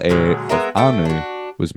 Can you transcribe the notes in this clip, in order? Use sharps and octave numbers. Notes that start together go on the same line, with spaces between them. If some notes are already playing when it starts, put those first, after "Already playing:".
A#2 D3 F#3 G#3
G#3 B3 A#4 E5
A3 A4 G5
D4 F#4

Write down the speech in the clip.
heir of Anu, was